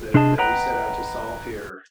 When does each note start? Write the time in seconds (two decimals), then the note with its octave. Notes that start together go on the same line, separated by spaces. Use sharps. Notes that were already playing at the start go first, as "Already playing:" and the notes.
0.14 C3 D4 G#4 D#5 A5
0.38 B4 D#5 F#5 G5 A#5